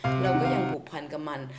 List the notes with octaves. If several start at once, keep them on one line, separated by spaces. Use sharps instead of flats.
C3 F5
F#5
D#3
F5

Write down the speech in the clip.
เราก็ยังผูกพันกับมัน